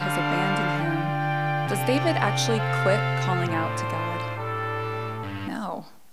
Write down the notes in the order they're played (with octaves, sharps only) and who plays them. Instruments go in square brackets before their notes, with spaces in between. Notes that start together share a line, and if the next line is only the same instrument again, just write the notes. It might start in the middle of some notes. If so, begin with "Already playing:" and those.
Already playing: [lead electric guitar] D3 [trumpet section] G3 D4 A4 C5 F5
[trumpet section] F4 D5 G5
[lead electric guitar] C3 [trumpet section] D4 F4 A4 D5 G5
[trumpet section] C4 A4 F5
[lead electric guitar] A2 [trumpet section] D4 F4 A4 C5
[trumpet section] G3 D4 A4
[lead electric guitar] G2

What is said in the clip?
has abandoned him, does David actually quit calling out to God? No.